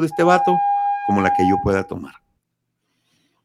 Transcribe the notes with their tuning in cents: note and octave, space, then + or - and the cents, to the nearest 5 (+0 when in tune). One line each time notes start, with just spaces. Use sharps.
G#5 -45